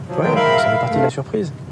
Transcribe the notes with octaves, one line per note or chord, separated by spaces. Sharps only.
F3 F#3
D#3 F#3 G#3 G5
A#4 E5 F5 B5
F5
G2 A3